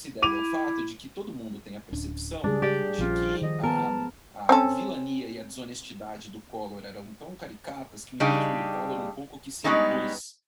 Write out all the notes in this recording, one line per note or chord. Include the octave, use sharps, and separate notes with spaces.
E4 D6 D#7 F7
D1 C#4 D4
C#3 G3 G#3 D4 G#4
G4 D5 G5
A#1 F3 C#4 F4
D#3 D#5
B3 A#4 A5
C4 C#4 A4
C#3 G3 D4 D#4 G4 G#4
G3 G#3 B3 C#4 D#4 A4